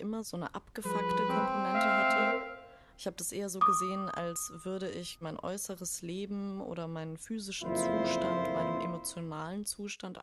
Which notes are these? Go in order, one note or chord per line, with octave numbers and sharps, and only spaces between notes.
F3 G3 G#4 B4
C4
A3 E5 F5
A#4 C5
D6 D#6
F#1 F2 A#2 E4 F4 C5